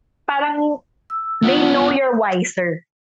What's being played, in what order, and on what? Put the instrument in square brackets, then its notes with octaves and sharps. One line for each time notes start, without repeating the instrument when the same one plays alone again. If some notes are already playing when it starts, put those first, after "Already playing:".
[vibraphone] E6
[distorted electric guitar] B3 D4 [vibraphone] F4 F#5 D#6